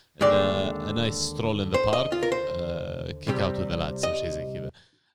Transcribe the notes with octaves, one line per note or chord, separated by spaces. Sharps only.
D#2 D3 G#3 D5
C5
D#5
F4
A#4
C5
C2 C3 G3
D#5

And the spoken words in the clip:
انه nice stroll in the park kick about the lads أو شيء زي كذا.